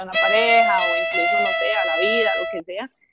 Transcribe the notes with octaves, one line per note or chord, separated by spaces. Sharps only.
E5
F5
E5
F5
E5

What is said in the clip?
a una pareja o incluso, no sé, a la vida, lo que sea,